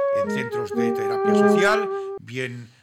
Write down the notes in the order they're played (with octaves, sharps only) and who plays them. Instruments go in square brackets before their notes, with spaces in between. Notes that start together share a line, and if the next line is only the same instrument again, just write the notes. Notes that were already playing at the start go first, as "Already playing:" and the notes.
Already playing: [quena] C#5
[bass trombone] G#3 [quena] A#4
[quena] G#4
G#4
[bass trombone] A#3 [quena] G4
[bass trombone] G#3